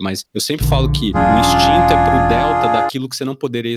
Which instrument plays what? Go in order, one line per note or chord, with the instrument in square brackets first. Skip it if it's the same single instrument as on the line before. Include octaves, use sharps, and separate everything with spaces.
[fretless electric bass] A#1 D3
[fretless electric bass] E1 F#3 C#4 [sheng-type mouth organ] D4 F4 G#4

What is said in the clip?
mas eu sempre falo que o instinto é pro delta daquilo que você não poderia